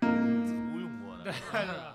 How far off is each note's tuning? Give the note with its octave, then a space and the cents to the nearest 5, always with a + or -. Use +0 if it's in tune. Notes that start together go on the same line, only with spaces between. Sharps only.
A#3 +0 D#4 +0